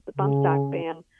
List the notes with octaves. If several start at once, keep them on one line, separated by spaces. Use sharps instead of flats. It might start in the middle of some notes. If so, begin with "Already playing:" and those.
C#3